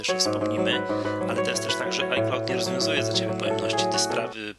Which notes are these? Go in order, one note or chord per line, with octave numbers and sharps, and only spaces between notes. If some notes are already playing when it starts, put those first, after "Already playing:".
Already playing: B4
F#3 C#5
G#2
G#2
F#3
F#3 B4
G#2
G#2 B4
F#3
F#3 C#5
A2 C#5
A2 B4
F#3
F#3 C#5
A2
A2
F#3
F#3
A2
A2
F#3
F#3
A2 A4
A2
F#3 G#4
F#3 F#4
B2 A4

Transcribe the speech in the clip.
jeszcze wspomnimy, ale to jest też tak, że iCloud nie rozwiązuje za ciebie pojemności sprawy